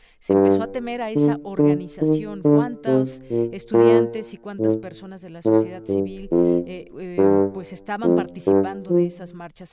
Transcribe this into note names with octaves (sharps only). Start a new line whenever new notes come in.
G2
D3
D3
D#3
D3
C3
A#2
A#2
A2
A2
G2
F2
G2
F2
G2
F3